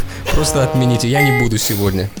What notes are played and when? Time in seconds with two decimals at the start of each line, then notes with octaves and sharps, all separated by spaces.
0.40 D#3
1.15 G#4 G5 B6 C7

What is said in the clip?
Просто отмените, я не буду сегодня.